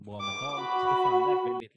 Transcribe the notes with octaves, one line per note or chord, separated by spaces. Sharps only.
D6
F#4 B5